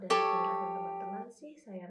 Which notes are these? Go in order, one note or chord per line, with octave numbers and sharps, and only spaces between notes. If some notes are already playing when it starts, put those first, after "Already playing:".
G4 A4 C#5 C#6